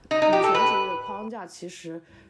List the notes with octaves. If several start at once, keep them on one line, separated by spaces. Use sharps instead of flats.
D#4
D#4
G4
A4
B4